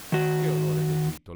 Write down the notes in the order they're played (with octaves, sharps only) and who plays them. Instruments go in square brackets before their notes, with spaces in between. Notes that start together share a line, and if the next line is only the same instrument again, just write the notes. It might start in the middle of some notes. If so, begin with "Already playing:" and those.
[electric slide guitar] D#3 F#4